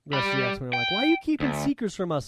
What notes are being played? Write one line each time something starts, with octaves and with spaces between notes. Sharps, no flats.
G3 B5
G5
D2